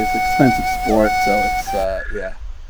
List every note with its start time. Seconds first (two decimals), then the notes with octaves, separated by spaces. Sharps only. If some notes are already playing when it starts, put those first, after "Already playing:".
Already playing: F#5
0.91 D5
0.98 E5
1.05 F#5
1.67 G5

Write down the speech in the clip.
It's an expensive sport, so it's uh, yeah.